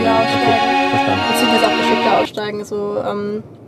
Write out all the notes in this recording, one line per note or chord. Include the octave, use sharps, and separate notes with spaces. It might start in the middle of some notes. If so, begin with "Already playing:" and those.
Already playing: C#4 F#4 G#5
A#3 D#4 F#4 F6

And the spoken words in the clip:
früher dann. aussteigen. Okay, verstanden. beziehungsweise auch geschickter aussteigen, so ähm,